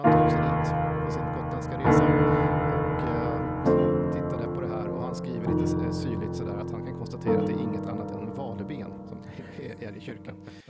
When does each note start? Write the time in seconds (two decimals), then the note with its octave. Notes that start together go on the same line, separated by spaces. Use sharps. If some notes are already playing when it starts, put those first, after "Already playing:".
0.04 F1 D#2 D#3 A#3 F4
1.85 F1 D#2 D3
3.65 F2 D3 A3 C4
5.46 F1 F2 D#3
7.26 G2 D#3 A#3 D#4 A4